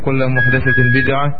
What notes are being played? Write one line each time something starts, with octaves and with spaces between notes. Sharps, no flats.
G#6
G#6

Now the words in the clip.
كل محدثة بدعة